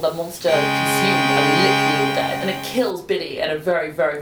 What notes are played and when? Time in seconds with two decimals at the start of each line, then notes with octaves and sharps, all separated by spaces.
0.46 C#3 G#3 G5